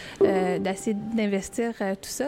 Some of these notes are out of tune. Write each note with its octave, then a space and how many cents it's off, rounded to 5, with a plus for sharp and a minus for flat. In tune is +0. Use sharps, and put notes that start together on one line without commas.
E4 +0 G4 +0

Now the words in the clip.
euh, d'essayer d'investir euh, tout ça.